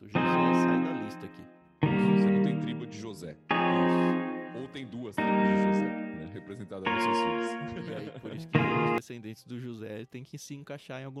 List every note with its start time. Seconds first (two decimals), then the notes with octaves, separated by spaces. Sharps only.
0.15 F3 C4 D#4 G#4 C5
1.83 D#3 G3 A#3
3.51 F3 C4 D#4 G#4 C#5
5.18 G3 A#3 D#4
6.86 A#3 F4 A#4 C#5
8.55 D#3 A#3 F4 G#4